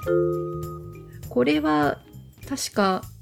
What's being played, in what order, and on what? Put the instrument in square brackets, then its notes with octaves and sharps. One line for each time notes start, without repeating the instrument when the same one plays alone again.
[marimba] D#3 F4 A4 C5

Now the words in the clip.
これは、確か、